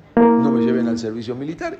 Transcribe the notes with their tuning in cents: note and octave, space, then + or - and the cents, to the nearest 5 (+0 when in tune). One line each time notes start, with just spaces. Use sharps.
A#3 +0 E4 -25 A#4 -10